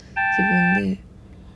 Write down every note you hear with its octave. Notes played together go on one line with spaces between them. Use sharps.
G5 A5